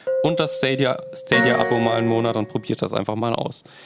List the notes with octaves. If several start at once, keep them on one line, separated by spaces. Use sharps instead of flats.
C5
F#3 A#3 A#6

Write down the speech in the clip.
und das Stadia, Stadia-Abo mal einen Monat und probiert das einfach mal aus.